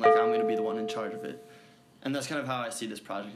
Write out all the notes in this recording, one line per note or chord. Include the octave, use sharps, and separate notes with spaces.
A4 F5